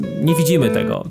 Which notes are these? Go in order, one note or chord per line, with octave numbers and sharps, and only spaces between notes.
C#5
B4
A3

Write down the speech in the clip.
nie widzimy tego.